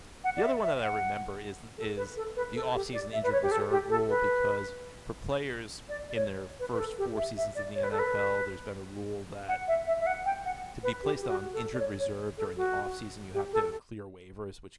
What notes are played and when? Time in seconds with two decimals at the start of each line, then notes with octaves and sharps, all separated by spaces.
0.24 F#5
0.37 D5
0.44 E5
0.63 E5
0.82 F#5
1.78 A4
1.97 B4
2.17 A4
2.36 B4
2.55 A4
2.75 G4
2.93 D5
3.13 E5
3.23 B4
3.33 C#5
3.43 G4
3.51 A4
3.71 G4
3.90 A4
4.09 B4
5.89 D5
6.08 D5
6.15 C#5
6.60 B4
6.73 B4
6.79 A4
6.98 G4
7.17 E5
7.37 E5
7.55 D5
7.75 C#5
7.83 B4
7.91 A4
7.99 B4
9.48 F#5
9.68 E5
9.87 E5
10.00 E5
10.06 F#5
10.26 G5
10.45 F#5
10.83 B4
11.03 G4
11.22 G4
11.28 F#4
11.54 A4
11.74 D5
11.80 C#5
12.00 C#5
12.38 A4
12.57 F#4
13.34 G4
13.53 A4